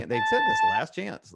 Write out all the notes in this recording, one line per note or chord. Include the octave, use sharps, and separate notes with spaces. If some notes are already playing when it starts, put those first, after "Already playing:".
A5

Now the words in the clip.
chance. They said this last chance.